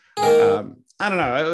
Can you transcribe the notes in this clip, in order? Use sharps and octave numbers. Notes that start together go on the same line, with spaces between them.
G#4
D#3 A#3 A#4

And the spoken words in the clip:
Um, I don't know.